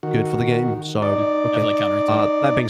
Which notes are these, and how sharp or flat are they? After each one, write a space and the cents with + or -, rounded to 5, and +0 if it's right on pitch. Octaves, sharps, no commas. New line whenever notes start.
D#3 -10 F#4 +0
D#4 -20 D5 +0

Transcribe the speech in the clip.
good for the game. So yeah, okay. counter uh, That being